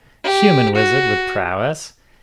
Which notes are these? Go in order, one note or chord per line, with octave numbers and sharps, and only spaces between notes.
G4
F#4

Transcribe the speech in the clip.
human wizard with prowess.